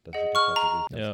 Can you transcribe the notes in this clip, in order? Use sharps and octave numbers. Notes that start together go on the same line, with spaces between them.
G#4 D#5 F#5
C#6 F6
A#5